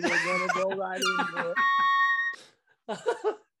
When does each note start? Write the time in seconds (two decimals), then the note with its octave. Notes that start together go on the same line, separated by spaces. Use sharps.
1.02 D6 F6
1.56 C#6 A#6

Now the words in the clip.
We're going to go right into it.